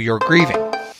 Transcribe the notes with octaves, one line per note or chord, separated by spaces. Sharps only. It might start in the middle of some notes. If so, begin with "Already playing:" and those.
C5
F3
A3
G5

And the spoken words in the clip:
you're grieving.